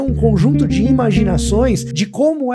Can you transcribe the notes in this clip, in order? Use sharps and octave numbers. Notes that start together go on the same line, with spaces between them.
D2
D3
D3
D2 D4
D2 C4
D3 C4
D3
C2 A#3
C2
C3
C3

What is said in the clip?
um conjunto de imaginações de como